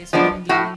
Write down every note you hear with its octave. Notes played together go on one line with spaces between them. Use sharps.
F3 G#3 B3 D4
A2 F#4